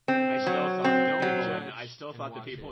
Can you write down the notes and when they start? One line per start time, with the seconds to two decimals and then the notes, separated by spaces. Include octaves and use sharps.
0.08 C4
0.46 F#3
0.84 C4
1.22 F#3